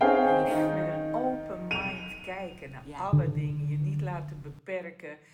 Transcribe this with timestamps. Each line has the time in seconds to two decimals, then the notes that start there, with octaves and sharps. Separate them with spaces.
0.01 C4 C#4 D#4 G#4 F5 G5
0.52 D#3 D#4
1.71 D#7 F7
3.13 D3